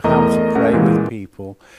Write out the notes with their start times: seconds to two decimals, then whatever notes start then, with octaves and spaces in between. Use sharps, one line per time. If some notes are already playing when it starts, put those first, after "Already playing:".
0.04 E2 A3 A#4 D#5 A#5
0.55 A3 C#4 A#4 F#5
0.73 A#2 E3 G#3